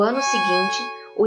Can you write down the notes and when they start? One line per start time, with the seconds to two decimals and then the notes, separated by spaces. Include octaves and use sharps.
0.13 G#5 C#6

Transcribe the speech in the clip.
ano seguinte, o